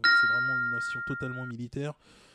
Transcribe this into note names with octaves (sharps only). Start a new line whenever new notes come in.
F6 A#6